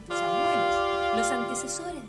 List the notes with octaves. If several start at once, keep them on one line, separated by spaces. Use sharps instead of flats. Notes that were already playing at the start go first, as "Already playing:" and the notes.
F4 G4 D5 F5